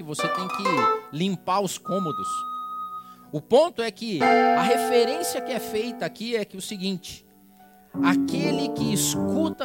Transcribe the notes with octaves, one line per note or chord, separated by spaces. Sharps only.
D5
D6
D#6
C5
A4
D#6
B3 A4 F5 G5 C7
F#2 C#3
E3 G3
A3 A#3 D4
D2
G2 G3